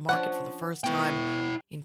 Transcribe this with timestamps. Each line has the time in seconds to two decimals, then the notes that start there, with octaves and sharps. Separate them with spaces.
0.09 F3 C#4 D4 F#5
0.84 B3 E4 G5